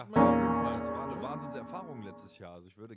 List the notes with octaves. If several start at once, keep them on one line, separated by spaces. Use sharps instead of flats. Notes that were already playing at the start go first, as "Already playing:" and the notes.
E2 A#2 A#3 C#4 D#4